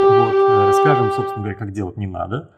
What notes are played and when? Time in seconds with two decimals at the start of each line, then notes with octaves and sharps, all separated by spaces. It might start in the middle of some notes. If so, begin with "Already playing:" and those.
Already playing: G4
0.30 G4